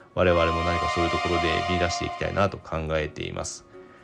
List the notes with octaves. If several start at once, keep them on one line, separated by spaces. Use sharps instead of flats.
D5 D#5 F5 F#5 C6 D6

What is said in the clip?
我々も何かそういうところで見出していきたいなと考えています。